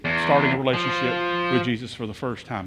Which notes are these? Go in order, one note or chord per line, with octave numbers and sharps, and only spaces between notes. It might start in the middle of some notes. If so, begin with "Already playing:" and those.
E2
F3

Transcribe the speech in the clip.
starting a relationship with Jesus for the first time.